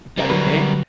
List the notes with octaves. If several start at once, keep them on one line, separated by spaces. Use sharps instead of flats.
G3 A#4
D3 F#3 B4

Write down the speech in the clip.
咖喱爹，